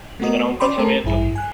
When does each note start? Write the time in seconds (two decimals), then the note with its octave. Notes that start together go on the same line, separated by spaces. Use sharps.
0.20 A3 B3 C4 F#4 A#4 D#5
0.60 C#4 D5 G5 B5 C6
0.78 A3 C4 C#4 A4 A#4
1.04 A1 G2 E4 G#4
1.35 G#5 F#6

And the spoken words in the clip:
Tú tienes un pensamiento,